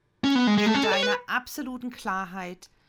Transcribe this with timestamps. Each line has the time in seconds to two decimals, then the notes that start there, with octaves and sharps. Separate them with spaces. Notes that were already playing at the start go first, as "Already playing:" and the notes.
0.24 C#4
0.35 B3
0.47 G#3
0.58 G#3
0.66 A3
0.74 C#4
0.83 A4
0.92 C#5
1.03 B4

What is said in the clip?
in deiner absoluten Klarheit,